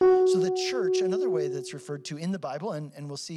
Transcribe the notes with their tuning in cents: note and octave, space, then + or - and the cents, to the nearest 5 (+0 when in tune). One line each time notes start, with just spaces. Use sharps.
F#4 +5